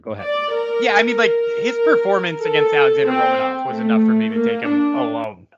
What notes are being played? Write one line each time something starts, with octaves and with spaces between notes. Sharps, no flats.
D5
A#4
A#4
A4
C4
A3
A#3
D4